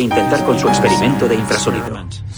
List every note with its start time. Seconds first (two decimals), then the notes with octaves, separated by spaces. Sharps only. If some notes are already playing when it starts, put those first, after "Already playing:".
0.11 D#4 G5
0.40 F#3
0.67 C2 G#5
0.86 A#5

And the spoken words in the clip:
intentar con su experimento de infrasonido.